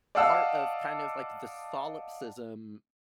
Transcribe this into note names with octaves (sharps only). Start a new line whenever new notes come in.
D5 D#5 F5 F#5 A5 E6